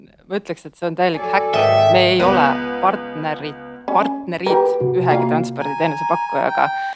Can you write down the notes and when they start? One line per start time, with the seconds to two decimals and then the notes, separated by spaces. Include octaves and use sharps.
1.14 F#3 A4 D5 G#5
1.54 G#1 D#5 E5 G5
2.19 C#2 B3 B4 D#7
3.88 C#4
4.46 G4 A#4 B4
4.81 C3 F#4
5.11 A#3 F4 F5
5.60 G#5 A#5
6.48 G5